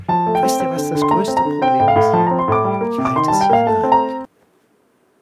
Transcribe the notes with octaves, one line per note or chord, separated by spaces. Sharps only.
F3 A5
A3
G5
C4
C4
D3
D3
C6
A3 A#5
C4
A#5
D3
C4 G5
A2 G5
F5
A2
F3 A5
C4 A#5
C6
A2 D6
G3
A#3
C3
D6
D#3 C6
G3 A5
G5
A#3 F5
A3 A5
C4
A#5